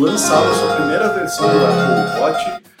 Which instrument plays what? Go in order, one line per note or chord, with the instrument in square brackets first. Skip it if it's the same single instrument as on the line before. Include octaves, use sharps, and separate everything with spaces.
[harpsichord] C#4
D#4
F4
G#2 F#3 A#3 C#4 F#4
A#4
G#4
F5
C#5
C#2 C#3 F3 D#5
C#5
D#5
F#5
F5
F#5
F5
D#5
F5